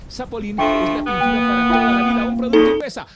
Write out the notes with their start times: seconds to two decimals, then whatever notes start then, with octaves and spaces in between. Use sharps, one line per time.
0.58 F3 A3 D4 G5 C#6
0.74 G4
1.06 B3
1.21 A#3 G5
1.69 F4 E5 G5
2.53 A#2 C#3 D#4 A4